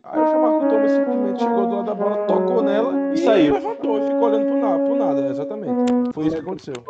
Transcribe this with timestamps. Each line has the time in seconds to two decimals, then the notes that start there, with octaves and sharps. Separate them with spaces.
0.15 D#4
0.61 C#4
1.06 B3
1.38 A#3
1.98 G#3
2.29 F#3
2.60 C#4
2.90 C#4
3.22 C#4
3.83 C#4
5.66 B3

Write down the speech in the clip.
Aí o Marco Thomas simplesmente chegou do lado da bola, tocou nela e saiu. levantou e ficou olhando pro nada, pro nada, exatamente. Foi isso que aconteceu.